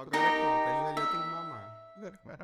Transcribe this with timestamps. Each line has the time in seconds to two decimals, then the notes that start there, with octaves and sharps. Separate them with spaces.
0.13 D#4 G4 A#4 A#5
0.97 E5